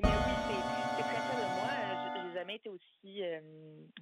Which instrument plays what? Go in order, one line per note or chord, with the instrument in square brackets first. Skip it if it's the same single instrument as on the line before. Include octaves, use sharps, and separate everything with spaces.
[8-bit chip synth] C3 F#5 C#6 [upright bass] A#3 [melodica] B3 D4 F5 [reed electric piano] D#5